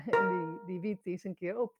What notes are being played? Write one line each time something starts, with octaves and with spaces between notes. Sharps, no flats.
A#4